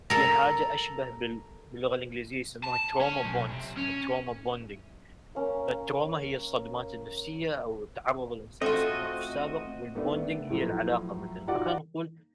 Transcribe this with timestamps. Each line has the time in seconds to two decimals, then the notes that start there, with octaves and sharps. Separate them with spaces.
0.10 A4 A#4
2.64 A5
3.01 C#4
3.24 B1
3.50 C3
3.77 C#4
5.35 A#3 C#4
8.62 A3 C4 F4 F#4 D#5 D#7
9.95 D#3 A3 B3 D4
10.50 A2 F3 F#3
11.47 D#4 F4 F#4 D5 F#5